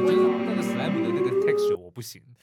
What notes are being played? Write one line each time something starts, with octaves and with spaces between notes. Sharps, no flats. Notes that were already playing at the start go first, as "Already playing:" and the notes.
Already playing: A#2 G3 C4 F#4
E4
F4
F#4
G4
G#4